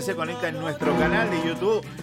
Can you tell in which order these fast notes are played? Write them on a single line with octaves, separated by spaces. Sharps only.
F2 F3 E3 B2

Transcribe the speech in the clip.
se conecta en nuestro canal de YouTube